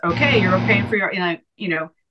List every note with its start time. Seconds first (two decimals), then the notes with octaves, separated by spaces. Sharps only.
0.09 F#2 A#2